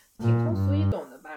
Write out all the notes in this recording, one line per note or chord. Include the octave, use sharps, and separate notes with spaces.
A#2
G2